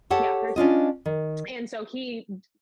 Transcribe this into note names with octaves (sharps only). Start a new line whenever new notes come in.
G4 A4 C#5 F#5 A5
C#4 D4 F4 D#5
D#3